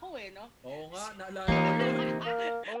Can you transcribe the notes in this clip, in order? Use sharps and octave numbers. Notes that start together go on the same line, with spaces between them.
D#2 E3 A#3 D#4 F4
C3
A#3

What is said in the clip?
ko eh, no? Oo nga, naalala ko yun. Oo,